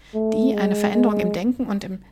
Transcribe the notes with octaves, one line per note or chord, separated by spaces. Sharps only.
A3
G#3
G#3